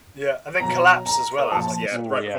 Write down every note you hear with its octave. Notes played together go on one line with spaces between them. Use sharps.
B2 F#3 A#5
A#5
A#2 F3 A5